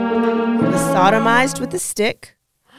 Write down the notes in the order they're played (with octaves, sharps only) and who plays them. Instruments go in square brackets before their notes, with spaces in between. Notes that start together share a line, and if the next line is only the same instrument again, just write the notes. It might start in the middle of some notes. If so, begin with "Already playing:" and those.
Already playing: [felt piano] G3 [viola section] A#3
[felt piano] A3
A3
[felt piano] E3 [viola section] C#4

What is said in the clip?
He was Oh. sodomized with a stick.